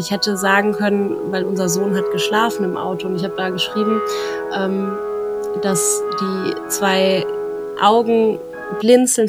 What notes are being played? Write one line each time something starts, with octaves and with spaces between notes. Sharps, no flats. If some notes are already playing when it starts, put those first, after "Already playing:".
Already playing: B2 B3 B4
F#4
B2 B3 G#4
C#3 F#3 B3
C#3 F#3 B3 B4
C#5
E5
B5
E3 C#4 C#6
B5
E3 C#4 F#5
E5
C#5
B4
B2 F#3 C#4 B4
G#4
F#4
B2 F#3 C#4 E4
F#4
E4
F#4
C#3 G#3 B3 G#4
F#4
F#4
F#4
C#3 G#3 B3
G#4
F#4
C#3 F#3 C#4 G#4
F#4
E4
F#4
F#5
C#3 F#3 C#4 G#5
G#5
F#5
B5
E3 B3
E3 B3
B2 G#3 C#4 G#5